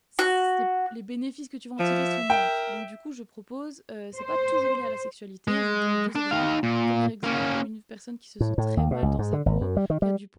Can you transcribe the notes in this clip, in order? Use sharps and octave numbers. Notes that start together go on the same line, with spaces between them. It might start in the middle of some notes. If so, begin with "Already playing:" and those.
F#4
F3 E5
A#4 G5
C5
G#3
D4
D#3 F5
A#2
A#3 C#4
A2
A2
D#2
B2
C#2
G#2
D3
G#1
F#2
G3
D#3
G3